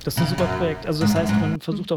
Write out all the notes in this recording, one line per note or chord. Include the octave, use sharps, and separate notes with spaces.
C#3
F#2
G#2
F#2
G#2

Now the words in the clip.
Das ist ein super Projekt. Also das heißt, man versucht mhm.